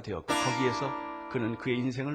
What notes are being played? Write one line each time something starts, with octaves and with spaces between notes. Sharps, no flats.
A#3 D4 E4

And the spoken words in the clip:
되었고 거기에서 그는 그의 인생을